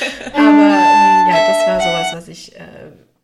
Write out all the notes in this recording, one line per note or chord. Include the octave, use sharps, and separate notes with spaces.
D4
A5
E5
F#5